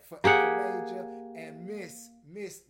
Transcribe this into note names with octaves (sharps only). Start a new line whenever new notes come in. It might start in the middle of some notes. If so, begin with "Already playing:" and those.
A#3 G4 G#4 F#5